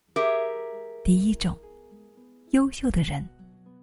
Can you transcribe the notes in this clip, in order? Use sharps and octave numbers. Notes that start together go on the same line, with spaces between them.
G4 G#4 A#4 E5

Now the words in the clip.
第一种，优秀的人。